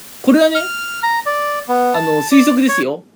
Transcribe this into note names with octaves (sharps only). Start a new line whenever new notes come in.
F6
A#5
D5
B3
A5
D5
C#5